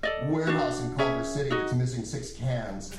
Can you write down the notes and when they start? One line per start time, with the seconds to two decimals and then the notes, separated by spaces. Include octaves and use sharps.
0.03 A4 D5 D#5
0.47 D4 F#4
0.98 C#4 G#4 E5
1.50 D#4 F#4 D#5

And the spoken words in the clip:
warehouse in Culver City that's missing six cans.